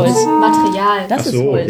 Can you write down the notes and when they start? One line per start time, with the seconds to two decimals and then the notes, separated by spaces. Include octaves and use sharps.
0.05 B3
0.15 A4
0.26 D#4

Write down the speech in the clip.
Holz. Material. Das Ach ist so, Holz.